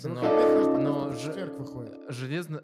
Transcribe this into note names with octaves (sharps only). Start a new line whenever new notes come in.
C#4 D#4 F4 A4 D5 D#5